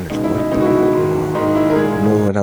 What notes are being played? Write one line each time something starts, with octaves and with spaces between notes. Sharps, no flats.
C#2 B2 G#3 D#4
E4
D#4
C#2 B2 G#3 D#4
F#4
E4
F#4
G#2 D#3 A#3
G#2 D#3 A#3 D#4
E4
A#4
A#2 G#3 G#4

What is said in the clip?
en el cuerpo, no, no, no era